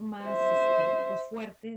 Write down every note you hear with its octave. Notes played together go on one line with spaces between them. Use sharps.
C5 E5